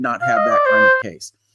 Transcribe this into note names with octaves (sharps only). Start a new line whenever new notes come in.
F5
D#5
D5
C5